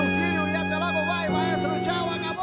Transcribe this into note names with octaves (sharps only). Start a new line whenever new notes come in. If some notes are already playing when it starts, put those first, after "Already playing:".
Already playing: F#2 F#3 C#4 G#4 C#5 G#5
G#5
A#2 F#3 C#4 G#4 F#5
G#5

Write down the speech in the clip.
um filho e até logo, vai, maestro, tchau, acabou!